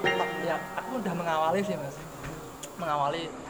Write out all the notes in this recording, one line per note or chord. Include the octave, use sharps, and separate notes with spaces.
F#3 A#4 G5 A#6 C7 F7